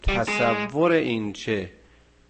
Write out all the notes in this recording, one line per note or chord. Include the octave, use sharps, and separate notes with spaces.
G3
G#3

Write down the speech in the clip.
تصور این چه